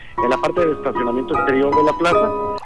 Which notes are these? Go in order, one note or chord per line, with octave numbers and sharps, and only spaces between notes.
F4 C#6
G#4 C#5 D#6
F4 D#6
B4 F5 G#5 D#6
D#4 B5
G#4 D#5 D#6